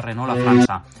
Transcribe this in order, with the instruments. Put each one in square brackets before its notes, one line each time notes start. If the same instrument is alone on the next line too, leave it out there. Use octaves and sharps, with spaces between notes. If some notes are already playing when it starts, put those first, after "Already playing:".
[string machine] B2 B3 F#4